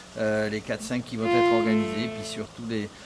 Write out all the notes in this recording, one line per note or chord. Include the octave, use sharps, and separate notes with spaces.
F4
A3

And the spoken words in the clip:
les 4-5 qui vont être organisés, puis sur tous les,